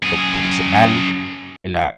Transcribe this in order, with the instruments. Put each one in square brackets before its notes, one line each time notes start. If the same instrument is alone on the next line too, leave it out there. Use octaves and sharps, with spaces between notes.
[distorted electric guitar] F#2 G#4